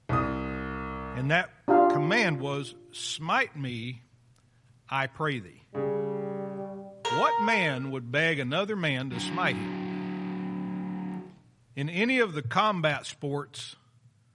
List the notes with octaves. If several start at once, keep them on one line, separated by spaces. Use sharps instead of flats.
C2 D#6
D4 F4 G4 F5
C#3 G3
A#4
D3 F#3